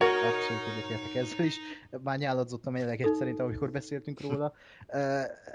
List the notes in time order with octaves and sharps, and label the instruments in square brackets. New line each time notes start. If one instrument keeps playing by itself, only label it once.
[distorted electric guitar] D#4 A#5 [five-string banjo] F#4 [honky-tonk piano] A#4 [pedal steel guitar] C#5
[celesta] D#4 A4